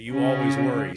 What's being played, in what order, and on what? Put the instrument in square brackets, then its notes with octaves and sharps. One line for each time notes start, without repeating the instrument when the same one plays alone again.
[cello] C#3 C#4